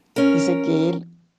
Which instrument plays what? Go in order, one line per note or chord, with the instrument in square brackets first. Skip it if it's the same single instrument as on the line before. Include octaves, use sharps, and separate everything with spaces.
[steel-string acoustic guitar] C#4 A#4